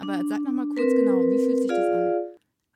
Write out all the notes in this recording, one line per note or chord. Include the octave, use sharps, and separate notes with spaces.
D4
C4 A#4 B4
F4 G#4 D5 F5